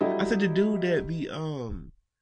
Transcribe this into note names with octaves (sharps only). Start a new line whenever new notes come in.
F#3 G3 E4 G4 A4 D#5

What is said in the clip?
I said the dude that be um,